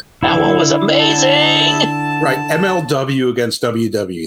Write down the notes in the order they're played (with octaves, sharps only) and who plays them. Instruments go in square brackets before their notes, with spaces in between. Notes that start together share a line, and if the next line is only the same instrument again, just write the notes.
[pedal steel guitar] D3 E4
[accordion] A5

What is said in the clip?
that one was amazing. Right, MLW against WWE.